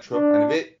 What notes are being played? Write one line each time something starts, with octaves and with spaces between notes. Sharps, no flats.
D4